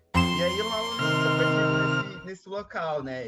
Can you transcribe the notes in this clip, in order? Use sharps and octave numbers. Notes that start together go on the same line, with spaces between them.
F2 C6 E7
C3 D#3 F6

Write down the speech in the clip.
E aí La La fica perdido nesse, nesse local, né?